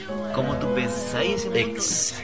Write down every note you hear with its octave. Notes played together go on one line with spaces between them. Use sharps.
G#3 C#5
E5
B2 D#5
C#5
G#3 B4
G#3
A#3 A#4
A#3